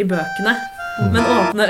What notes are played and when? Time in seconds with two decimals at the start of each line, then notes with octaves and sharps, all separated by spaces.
0.12 G5
0.79 F5
1.17 E4 F4 A#4 A5 D6 D#6